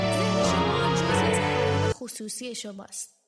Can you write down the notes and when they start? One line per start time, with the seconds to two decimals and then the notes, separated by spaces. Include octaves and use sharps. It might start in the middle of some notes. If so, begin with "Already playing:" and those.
Already playing: A2 F#3 D5 E5
0.42 F2 C#3 F3 G#4 A#4
0.74 G#4 A#4
1.07 G2 D3 F#3 A4 B4